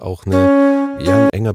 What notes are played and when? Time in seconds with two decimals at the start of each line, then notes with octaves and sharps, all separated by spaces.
0.32 C#4
1.06 C#4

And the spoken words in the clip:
auch eine, ja, ein enger